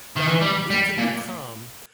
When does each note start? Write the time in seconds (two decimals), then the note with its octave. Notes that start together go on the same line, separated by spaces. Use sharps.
0.17 D#3
0.28 E3
0.42 G3
0.70 G3
0.98 A#2